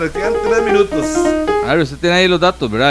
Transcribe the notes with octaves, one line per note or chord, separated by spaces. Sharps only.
G#4
A#4
G#4
A#4
G#4
G4
D#4
D#4
F4
D#4
G#4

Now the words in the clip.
Les quedan tres minutos. A ver, usted tiene ahí los datos, ¿verdad?